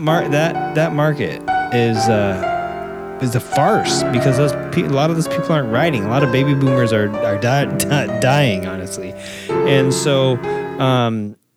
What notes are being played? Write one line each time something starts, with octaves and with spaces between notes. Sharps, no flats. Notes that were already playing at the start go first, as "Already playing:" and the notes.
D#2 D3 F3 F#5
F#5
F#5
D2 C3 F3 G5
F5
F#5
G5
D2 C#3 F3 F#5
E5
D#5
D5
C#5
F2 D3 F3
C5
C#5
D5
G2 E3
D#5
F#2 C#3 F3 A4
G#4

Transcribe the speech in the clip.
mar- that that market is uh is a farce because those pe- a lot of those people aren't riding. A lot of baby boomers are are di- di- dying, honestly, and so um,